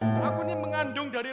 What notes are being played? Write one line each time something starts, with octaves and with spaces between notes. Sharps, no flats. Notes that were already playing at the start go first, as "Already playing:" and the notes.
A2
G#2